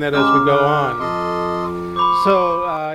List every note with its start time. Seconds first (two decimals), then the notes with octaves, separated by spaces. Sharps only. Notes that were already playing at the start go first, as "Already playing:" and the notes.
0.13 C#3 G#3 G4 A#5 D6 E6 F6
0.48 D3 F5 F#5
1.00 F2 A4 D#5 C6
1.96 C5 B5 C#6 D6